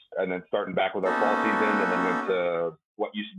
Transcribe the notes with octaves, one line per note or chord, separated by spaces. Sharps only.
A#3 B3 C#4 D#4 F#4 A4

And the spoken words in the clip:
and then starting back with our fall season and then went to what used to